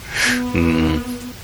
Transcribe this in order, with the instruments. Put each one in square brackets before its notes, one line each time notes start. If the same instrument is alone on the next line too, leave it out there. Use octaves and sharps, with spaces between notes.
[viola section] B3